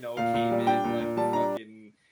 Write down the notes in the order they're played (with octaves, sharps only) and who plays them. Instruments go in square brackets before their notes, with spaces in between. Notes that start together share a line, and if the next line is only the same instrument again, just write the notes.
[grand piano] A#2 F5
A#2
G3
D4 G5
A#2
A#2
G3 A5
D4 A#5